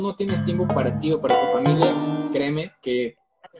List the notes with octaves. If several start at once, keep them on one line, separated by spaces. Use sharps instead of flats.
D2 G#2
A#3 D#4
D3 F#4 B4 F5
D#3 F4
B3 D4 D#4 A#4 A#5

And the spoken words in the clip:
no tienes tiempo para ti o para tu familia, créeme que